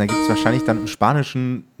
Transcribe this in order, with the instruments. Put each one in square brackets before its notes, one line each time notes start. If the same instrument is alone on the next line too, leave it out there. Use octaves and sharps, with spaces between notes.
[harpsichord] D#4 A#4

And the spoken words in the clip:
Da gibt es wahrscheinlich dann im Spanischen